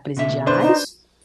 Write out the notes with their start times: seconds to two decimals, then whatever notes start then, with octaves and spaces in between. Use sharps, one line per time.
0.17 B2 D3 E5
0.46 D4 B4 C5
0.61 D#4